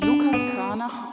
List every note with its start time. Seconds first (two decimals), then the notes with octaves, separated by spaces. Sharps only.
0.02 D4
0.33 B3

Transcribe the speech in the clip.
Lukas Kranach